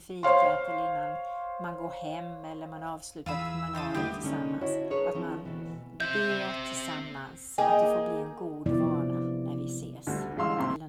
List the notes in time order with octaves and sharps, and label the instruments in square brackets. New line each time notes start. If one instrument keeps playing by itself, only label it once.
[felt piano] C5 C#5 F5 C6
[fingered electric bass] E2 [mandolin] F4 G#4 B5 [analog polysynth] E6
[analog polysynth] E4 [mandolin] C5 A5 D#6
[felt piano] D3 G3 A3 [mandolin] G4 B4 D#5
[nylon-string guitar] D3 G#3 A#3 C#4 D#4
D4 E4 F#4 C#5 D#5 E5
D4 G#4 A#4 B4 C#5
F3 C4 E4
D2 B2 E3
[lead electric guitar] C4 E5 [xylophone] G6
[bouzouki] A#3 D#4 G#4 G5
[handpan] C3 F3 B3 E4 D5
[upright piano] D2 D3 G3
A1 G#3 F5 C6 E6
D#2 C3 C6